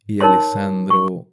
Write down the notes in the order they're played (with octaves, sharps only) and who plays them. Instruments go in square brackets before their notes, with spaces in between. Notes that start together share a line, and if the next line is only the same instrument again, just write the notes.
[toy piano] D#4 A#4 C#5 C6
C#6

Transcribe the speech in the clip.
y Alessandro